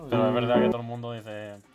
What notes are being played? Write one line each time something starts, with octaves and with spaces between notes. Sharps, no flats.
B2
F#3 A3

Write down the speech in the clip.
O Pero sea, es verdad que todo el mundo dice,